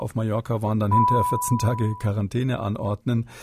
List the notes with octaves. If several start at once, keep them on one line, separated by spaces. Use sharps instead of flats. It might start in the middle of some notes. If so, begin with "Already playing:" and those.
B5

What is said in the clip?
auf Mallorca waren, dann hinterher 14 Tage Quarantäne anordnen.